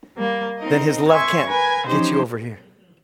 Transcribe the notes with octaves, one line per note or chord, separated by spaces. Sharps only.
G3 A#3
C4 D#4 A#4 D#5
E5 G#5 C6 C#6 G#6
A#4 B4 G#5
E3 F3 C#4 D#4 G4 C5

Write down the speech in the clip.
then his love can't get you over here.